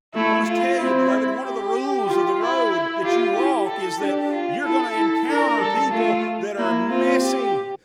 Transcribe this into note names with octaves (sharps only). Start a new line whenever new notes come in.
A3 E4
F4
C4 E4
G4
F4
E4
F4 G4
E4 G4
A4
D4 G4
F4
E4 A4
E4
D4 A#4
G3 A4
A3 F4
A#3 E4
C4 F4
G4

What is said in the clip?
I want to tell you, beloved, one of the rules of the road that you walk is that you're going to encounter people that are messy,